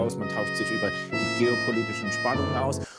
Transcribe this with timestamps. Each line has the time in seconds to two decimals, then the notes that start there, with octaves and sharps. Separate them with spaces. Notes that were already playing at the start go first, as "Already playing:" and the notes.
Already playing: C#3 F#3 B3
0.22 D#5
1.12 A2 F3 A#3 C#4 E4 E5
1.42 D#5
1.73 E5
2.04 D#5
2.33 F#2 C#3 E3 A3 C4 D5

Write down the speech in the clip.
aus, man tauscht sich über die geopolitischen Spannungen aus